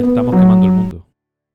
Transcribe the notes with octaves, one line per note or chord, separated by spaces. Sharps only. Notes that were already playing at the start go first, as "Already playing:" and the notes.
Already playing: B3
F#3